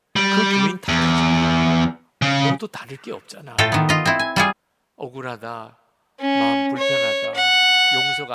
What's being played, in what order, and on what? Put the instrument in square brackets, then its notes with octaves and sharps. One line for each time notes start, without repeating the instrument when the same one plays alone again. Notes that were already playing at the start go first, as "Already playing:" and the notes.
[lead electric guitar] G3
E2
C#3
[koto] A2 F4 A4 G5
D#3 B3
F4 D#5
C4 E4
G#5
G3 F4 G#4
[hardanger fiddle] C#4
C#5
F#5